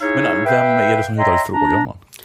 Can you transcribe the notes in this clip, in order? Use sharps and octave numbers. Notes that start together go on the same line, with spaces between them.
D#4 E4 G#4 C#5 E5 F5
B4 E5 F5 G5
C#5 D#5 E5 G5 A#5 C6
D4 A#5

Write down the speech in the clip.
Men äh, vem är det som överhuvudtaget frågar honom?